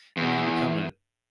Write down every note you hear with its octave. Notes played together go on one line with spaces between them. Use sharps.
E2